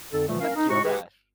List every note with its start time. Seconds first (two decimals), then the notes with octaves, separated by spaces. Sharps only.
0.13 F2 D3 D#4 A4
0.29 A#2 D3 E3 F3 G3 A3
0.41 C#4 A#4 F5
0.56 D#4
0.70 A2 G#3 F#4 C#6
0.84 G4 G#4 B4